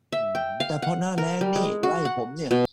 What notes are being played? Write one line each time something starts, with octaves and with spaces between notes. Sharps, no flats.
E5
G5
F5
F#5
A#4
G3
G#3
F#4
F#5
B2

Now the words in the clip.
อืมแต่พอหน้าแล้งนี่ ไล่ผมเนี่ย